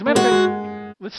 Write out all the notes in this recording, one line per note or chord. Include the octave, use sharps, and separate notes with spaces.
A#3
G#3 F#4
G#3